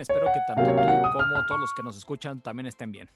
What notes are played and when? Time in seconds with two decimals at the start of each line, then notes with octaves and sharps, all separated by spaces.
0.09 C#5
0.26 F#5
0.57 C3 F#3 A#3 C#4 F5
0.68 C#5
0.77 F5
0.88 F#5
1.04 D#6
1.19 F6
1.35 F6
1.51 C#6